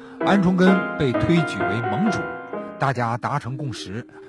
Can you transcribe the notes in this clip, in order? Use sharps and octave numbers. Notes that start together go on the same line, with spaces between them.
E3 E4
G#3 F4
A2 D#4
F4
A#1 F4
F#4
E3 F4
G#3